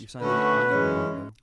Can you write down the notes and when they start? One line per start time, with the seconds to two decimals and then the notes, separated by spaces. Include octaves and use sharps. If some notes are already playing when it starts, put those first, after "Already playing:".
0.21 D3 A3 C#4 F#4 B4
0.69 F#2 E3 G#3 C#4